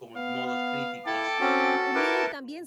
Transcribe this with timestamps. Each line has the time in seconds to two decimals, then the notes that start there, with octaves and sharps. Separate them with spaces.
0.16 B3 F5
0.46 F5
1.06 E4 A4 G5 A5 D6
1.40 C4 C#4 F#4
1.95 E4 A#4 B4 D6